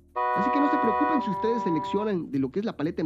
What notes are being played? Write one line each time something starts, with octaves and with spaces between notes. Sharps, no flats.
F#4 B4 D#5
G3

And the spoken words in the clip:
Así que no se preocupen si ustedes seleccionan de lo que es la paleta de